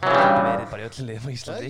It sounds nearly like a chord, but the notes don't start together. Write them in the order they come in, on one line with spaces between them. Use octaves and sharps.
F#3 E3 C#3 G3 G2